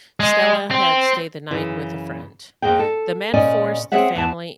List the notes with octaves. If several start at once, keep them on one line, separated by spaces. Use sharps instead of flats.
G#3
C4
F#2 C#3 E3
F2 C#3 A#3 G#4 G5
A4
A#2 C#3 C#4 D5 D#5 G#5
C4 G#4 C#5 E5 F#5
E2 A5